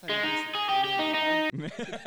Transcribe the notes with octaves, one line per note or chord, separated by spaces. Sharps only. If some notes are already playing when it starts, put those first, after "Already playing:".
G#3
D#4
G#4
G4
G4
D#4
D#4